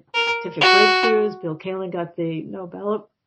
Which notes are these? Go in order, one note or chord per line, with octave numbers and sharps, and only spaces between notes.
A#4
F#4